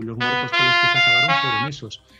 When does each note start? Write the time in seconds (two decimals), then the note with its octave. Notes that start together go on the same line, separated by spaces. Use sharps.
0.21 B3
0.53 F4
0.96 F5
1.29 C#4